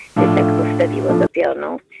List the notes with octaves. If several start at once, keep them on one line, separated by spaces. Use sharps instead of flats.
A2 F3 A3 D4 F4
A2 F3 A3 D4 F4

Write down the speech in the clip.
tak postawiło do pionu